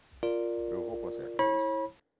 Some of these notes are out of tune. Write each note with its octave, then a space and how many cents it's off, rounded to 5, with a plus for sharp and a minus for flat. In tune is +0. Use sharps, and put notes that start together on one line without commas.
F4 +0 A#4 +0 D5 +0
E4 -10 C#5 -35 B5 -30